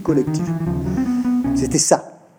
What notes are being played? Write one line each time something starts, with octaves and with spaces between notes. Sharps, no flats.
D3
D#3
F3
E3
E3
D#2 C#3 F3
F#3
C4
B3
B3
C2 B2 C#4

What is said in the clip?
collectives. C'était ça.